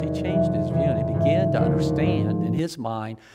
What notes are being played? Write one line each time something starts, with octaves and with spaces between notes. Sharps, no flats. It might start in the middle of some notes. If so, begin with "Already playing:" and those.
Already playing: E2 C3 D#3 F#3
F2 C3 E3 F#5
F2 C#3 E3
G#2 E3
D#2 D3 F3 F#5
G#2 F3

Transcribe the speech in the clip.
he changed his view and he began to understand in his mind